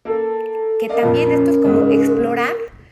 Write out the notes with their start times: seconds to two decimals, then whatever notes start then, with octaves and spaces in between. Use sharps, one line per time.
0.05 A#3 A4
0.89 A#4 D5 D#5 F5
1.02 F2 A#2 F3
1.27 C#4
1.63 G#2 C#3 G#3